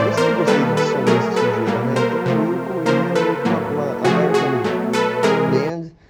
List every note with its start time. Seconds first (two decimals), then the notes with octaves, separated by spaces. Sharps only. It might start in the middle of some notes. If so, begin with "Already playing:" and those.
Already playing: A2 E3 A3 C5 D5
0.17 A#4 C5
0.47 D#3 G3 A#3 A4 B4
0.77 A4 B4
1.07 B2 F#3 A3 G#4 A#4
1.36 A4 B4
1.66 B2 G3 A#3
1.96 A#4 C5
2.26 C3 F3 A3
2.86 C#3 F3 A#3 A#4 C5
3.15 A4 B4
3.45 A2 F#3 A#3
4.04 C3 F3 A3 F#4 G#4
4.34 F#4 G#4
4.64 B2 F#3 A3
4.93 A4 B4
5.23 C3 E3 G#3 G#4 A#4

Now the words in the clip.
Eu sempre gostei de dissonância e sujeira, né? Então o Wilco, ele é meio que uma, uma American Band.